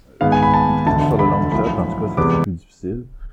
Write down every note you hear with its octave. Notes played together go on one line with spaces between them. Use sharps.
G#1 G#2 G#3 B3 F5
G#5
B5
A5
E1 D2 D3 A5
B5
B1 A2 F3 B5
E2 C3 G#3 B3 D6